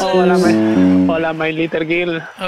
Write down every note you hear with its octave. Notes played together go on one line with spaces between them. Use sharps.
F#3
A2
F#2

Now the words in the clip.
Hola, my, hola, my little girl.